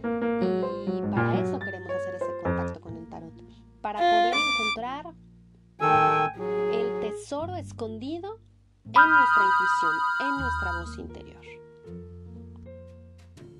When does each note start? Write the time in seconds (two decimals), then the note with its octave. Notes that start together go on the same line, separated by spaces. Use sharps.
0.04 A#3
0.22 A#3
0.42 F#3
0.63 C5
0.87 F#3
1.03 G#2
1.17 A#2
1.33 F#3
1.61 A6
1.89 C#5
2.21 C5
2.45 F2
3.99 F4
4.35 D6
5.81 D#3 A4 G5 G#5 E6
6.39 F#3 G#4
8.96 B5 D#6 F6 G6